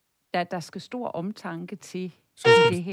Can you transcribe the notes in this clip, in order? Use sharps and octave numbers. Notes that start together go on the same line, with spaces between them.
A#4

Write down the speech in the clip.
der, der skal stor omtanke til så skal, i det her.